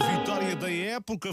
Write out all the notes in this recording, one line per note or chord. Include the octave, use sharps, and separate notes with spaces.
G#3 A#3 B3 C#4 G#4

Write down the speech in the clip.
vitória da época,